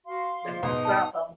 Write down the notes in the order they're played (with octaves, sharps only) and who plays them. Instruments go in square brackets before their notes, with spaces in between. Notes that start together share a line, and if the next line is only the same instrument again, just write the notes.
[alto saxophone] F#4 [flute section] F5 C6
[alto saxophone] F3 [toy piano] G#4 D5 D#5
[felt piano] G#2 B2 C6 [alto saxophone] D#4 [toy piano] B4 D5 F#5 [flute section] D#6
[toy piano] A5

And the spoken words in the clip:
En Satan